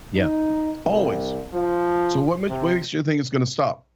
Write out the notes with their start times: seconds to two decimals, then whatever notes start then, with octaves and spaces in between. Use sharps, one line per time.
0.15 D#4
0.85 C2
1.52 F3
2.49 C3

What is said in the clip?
Yeah. Always. So what makes, what makes you think it's going to stop?